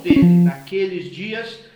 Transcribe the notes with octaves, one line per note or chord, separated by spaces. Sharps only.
D4
C#4
F3